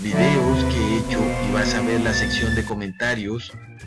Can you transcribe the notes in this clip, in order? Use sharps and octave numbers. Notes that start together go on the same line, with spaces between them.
D3 F#3 E4
D#2 C3 B4
E1 B2 A#3 C5
B1 G#2 A6
D2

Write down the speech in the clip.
videos que he hecho y vas a ver la sección de comentarios